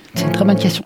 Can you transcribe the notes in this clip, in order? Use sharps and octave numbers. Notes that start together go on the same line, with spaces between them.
A2 E3 F3 C#4